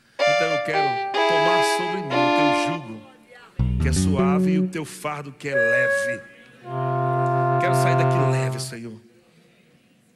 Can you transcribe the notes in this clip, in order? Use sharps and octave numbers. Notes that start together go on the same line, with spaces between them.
D5 F5
G4
E4 G#4
D4 F4
B1
D#2
F#2
F#3
C#5
C3 F4
C3